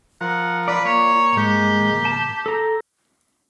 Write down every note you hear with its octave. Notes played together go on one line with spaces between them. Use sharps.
F3 A#4 F#5
F4 B4 D5
A#3 C#5
G#3 G4
A5
A4 A#5